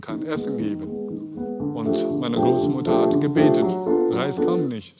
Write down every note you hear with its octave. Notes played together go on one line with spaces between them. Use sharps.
D#3
G#3 B3
D#3
G#3 B3
D#3
G#3 B3
D3
F3 A3 D4 G4
D3
F3 A3 D4 G4
D3
F3 A3 D4 G4
D3
F3 A3 D4 G4
F#3
B3 D4 F4 A4
F#3
B3 D4 F4 A4